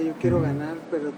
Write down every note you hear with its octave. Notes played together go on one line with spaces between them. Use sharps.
B2
F#2
C#3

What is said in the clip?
yo quiero ganar, pero